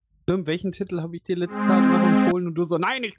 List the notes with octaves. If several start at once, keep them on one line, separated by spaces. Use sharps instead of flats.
G#3 C4